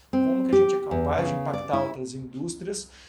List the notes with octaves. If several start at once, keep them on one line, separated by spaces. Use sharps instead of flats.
C4
G4
E2
C#3
D5
E4